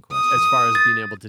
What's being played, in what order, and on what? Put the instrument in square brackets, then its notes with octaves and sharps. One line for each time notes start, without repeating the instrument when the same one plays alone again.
[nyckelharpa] D#6
[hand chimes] A6